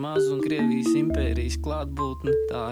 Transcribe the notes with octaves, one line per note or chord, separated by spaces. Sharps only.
G4
D#4
A#3
E4
D2
C6
A4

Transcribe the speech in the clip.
maz, un Krievijas impērijas klātbūtne tā